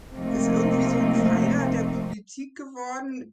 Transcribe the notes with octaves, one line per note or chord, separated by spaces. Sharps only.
C3 F3 A3 A#3 C4 D#4